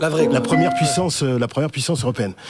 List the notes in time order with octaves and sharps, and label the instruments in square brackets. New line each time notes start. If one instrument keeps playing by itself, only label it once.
[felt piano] A#3 C#4 B4 [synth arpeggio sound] A#4
[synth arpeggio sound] C4 [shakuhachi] F5 [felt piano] B6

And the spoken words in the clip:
La vraie, La première puissance, euh, la première puissance européenne.